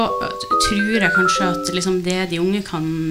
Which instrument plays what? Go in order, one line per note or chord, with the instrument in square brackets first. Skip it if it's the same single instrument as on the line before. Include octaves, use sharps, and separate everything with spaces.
[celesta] G4 B4 D5 C#6
E4 G#4 B4 D5 D#6
G6
G6
G4 B4 D5 G#6
F#6
F6
E6
D4 G4 C5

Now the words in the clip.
eh, tror jeg kanskje at liksom det de unge kan